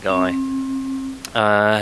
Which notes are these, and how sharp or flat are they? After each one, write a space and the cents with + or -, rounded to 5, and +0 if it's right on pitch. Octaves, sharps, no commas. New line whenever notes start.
C4 +35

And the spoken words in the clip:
guy. Uh,